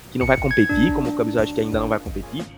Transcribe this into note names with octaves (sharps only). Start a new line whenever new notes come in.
C#7
G#6
D4